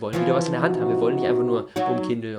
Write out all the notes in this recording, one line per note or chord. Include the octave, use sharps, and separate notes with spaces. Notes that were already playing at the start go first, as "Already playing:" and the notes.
E3 F3 F4
C3 D#4 F#4
F#3 D#4 F#4